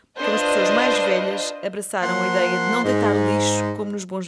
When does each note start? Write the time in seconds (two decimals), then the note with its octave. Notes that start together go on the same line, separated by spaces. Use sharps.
0.18 D4 F4 B4 C5 D#5
2.03 F3 A#3 F#5 C6
2.84 G#2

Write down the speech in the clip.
como as pessoas mais velhas abraçaram a ideia de não deitar lixo como nos bons